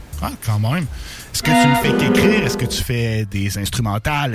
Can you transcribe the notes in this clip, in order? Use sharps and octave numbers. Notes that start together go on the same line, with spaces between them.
B3 F5 A#5
F3 G3 G#3 A#3 B3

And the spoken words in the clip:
Ah, quand même. Est-ce que tu ne fais qu'écrire? Est-ce que tu fais des instrumentales?